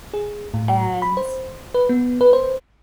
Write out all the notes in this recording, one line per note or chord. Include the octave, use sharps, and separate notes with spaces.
G#4
A2
B5
C5
B4
B3
B4
C5